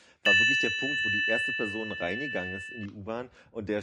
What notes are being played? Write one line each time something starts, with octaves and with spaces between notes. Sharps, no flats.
A6 E7 F#7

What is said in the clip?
war wirklich der Punkt, wo die erste Person reingegangen ist in die U-Bahn und der